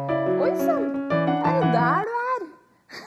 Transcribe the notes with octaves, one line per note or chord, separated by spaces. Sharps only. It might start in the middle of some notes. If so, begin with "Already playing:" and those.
Already playing: C#3
E4 D5
F#3
E4
C#4
C#4
C#4
E3 D5
D4 F#5
E3 A5
E3 F#5
E3